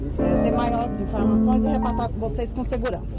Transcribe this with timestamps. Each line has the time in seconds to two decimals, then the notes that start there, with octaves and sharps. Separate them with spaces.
0.19 D3 A3 C4 D5
0.36 D#5
0.52 F#5
1.17 A2 A3 C4
1.66 G5
1.82 A#5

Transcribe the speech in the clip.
é, ter maiores informações e repassar com vocês com segurança.